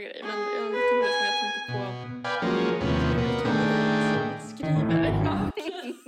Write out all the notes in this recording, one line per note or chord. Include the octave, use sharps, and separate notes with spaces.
G#4
B4
G#5
B2
B4 D5 F5 G5 G#5
F3 F#3 G#3 A#3 C#4
D#2 A2 C3 F3 B3 C#4
B2 A#3 B3
A2 D#3 A3 D4 G#4 G5
D#3
A2
E3
G#1
G2
E1